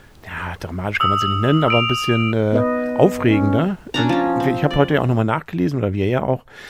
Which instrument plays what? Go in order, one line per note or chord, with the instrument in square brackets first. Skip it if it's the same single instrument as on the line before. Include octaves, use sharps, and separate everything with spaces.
[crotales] D#6 E6
E6 D7 F7
[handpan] B3 B4 D#5
[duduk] C#4
[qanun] C#4 D4 A#5
F3 C#4
C4
D5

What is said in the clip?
ja, dramatisch kann man es ja nicht nennen, aber ein bisschen äh, aufregender. Und, ich habe heute ja auch nochmal nachgelesen, oder wir ja auch,